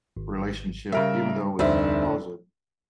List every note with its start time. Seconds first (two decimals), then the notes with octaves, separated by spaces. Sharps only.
0.17 G#1
0.92 C#3 G3 A#4 E5
1.59 F1 D2 D3 G3 C4 D#4 E5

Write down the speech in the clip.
relationship, even though it was in the closet,